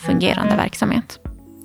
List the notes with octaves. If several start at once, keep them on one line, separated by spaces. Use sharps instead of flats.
E3
F#3
G#3